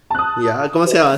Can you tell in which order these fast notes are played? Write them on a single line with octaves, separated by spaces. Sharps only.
A5 F#6 D#6